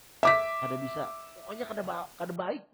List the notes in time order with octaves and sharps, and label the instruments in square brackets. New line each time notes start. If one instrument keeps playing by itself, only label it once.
[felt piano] E5 D6 B6